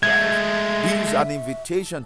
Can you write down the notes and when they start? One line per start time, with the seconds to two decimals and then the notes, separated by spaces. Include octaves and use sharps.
0.03 G#3 A3 E5 G#6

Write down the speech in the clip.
Christ, this is an invitation